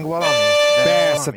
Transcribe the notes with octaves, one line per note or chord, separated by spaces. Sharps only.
D5 A5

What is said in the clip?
valami? Dereng Persze, valami?